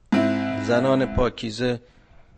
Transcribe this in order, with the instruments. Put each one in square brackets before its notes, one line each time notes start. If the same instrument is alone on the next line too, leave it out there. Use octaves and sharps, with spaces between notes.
[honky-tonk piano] G#2 C4 E4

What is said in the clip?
زنان پاکیزه